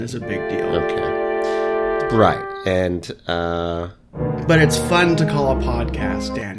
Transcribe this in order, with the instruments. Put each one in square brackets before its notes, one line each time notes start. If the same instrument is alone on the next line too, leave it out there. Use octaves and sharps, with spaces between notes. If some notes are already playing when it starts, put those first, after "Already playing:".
[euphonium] A3 [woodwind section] F4 D5 [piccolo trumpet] G4
[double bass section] D2 B2 D#3
D#2 B2 D#3 A#3
A#1 G#3
C2 D#3 F3
G#3 C4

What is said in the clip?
as a big deal. okay, right, and. Uh, But it's fun to call a podcast Dan